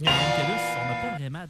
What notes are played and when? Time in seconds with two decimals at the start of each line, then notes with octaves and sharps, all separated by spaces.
0.07 A#2 E3 B3 F5 F7